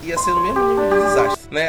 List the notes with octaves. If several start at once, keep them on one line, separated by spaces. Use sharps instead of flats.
C6
C#5
G4
D4
G4
G4
C6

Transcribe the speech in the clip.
Ia ser no mesmo nível de desastre, né?